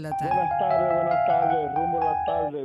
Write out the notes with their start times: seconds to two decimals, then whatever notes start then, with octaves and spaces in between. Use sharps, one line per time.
0.12 G5
0.31 G#5
0.51 F5
0.71 E5
0.91 E5
1.11 F5
1.30 F#5
1.42 G5
1.50 F#5
1.76 G5
2.02 G#5
2.28 D5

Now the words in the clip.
la tarde. Buenas tardes, buenas tardes, rumbo de la tarde,